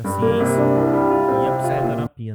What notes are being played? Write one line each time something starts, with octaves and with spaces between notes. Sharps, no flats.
G2
A#3
C3
D4
C2
G3
F4
C4
C3
F4
A#2